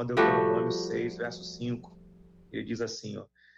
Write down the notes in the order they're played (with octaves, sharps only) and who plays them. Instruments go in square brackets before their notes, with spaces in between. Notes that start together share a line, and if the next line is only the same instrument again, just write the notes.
[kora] F3 G3 A3 F#4